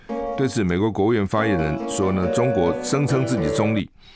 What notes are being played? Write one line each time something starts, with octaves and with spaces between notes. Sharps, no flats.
A#3 C#4
A#3 C#4
C#4 E4
A#3 C#4
G3 B3
F#3 A#3
B3 D4
E3 G3
D3 F#3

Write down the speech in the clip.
对此，美国国务院发言人说呢，中国声称自己中立，